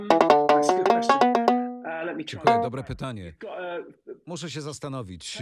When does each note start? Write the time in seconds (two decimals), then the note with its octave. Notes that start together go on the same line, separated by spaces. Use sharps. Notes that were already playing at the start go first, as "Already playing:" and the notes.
0.10 E3
0.21 E3
0.30 D3
0.49 D3
0.69 F#3
0.86 G3
0.90 A#3
1.09 C#4
1.21 B3
1.35 A#3
1.48 B3
2.47 A#3